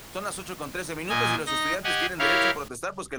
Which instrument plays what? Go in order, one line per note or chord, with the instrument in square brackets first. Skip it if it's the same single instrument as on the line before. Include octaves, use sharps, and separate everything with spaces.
[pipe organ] A#2 D#5 G#5
D#4 D#5 A#6
G4 D#5 F#5 G#5
E4 G4 A#4 C#5 F5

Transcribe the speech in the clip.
Son las 8 con 13 minutos y los estudiantes tienen derecho a protestar, pues que